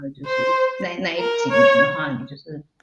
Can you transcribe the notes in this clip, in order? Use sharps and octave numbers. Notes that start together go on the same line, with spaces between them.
C5
A#4
C#5